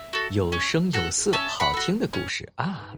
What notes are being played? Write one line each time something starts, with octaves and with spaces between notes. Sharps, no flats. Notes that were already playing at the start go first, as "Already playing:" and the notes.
Already playing: E5
F#4 A4
C#4
F#4 A4
C#4 E5 A5
F#5 B5
F#4 A4
C#4